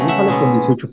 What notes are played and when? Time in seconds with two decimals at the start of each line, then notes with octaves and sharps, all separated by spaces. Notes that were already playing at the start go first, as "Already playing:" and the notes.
Already playing: C#3 F#3 A3 B3
0.08 E5 F#5
0.28 B2 G#3 B3